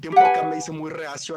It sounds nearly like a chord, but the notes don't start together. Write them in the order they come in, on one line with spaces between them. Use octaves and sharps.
G4 F#5 B4 G#5